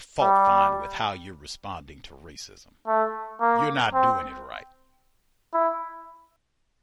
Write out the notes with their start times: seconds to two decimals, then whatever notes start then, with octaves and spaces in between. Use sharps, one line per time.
0.21 G3
2.87 A3
3.41 A#3
3.94 C4
5.54 E4